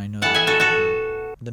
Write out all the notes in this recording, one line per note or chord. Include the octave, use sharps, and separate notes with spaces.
A2 E3 B3 F#5 A5
E5 G#5
F#4 A4
F#4 A4